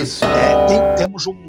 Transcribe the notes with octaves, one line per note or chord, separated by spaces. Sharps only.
F1 D2 G3 B3 D#5 E5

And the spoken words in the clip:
Isso. É, tem- temos um,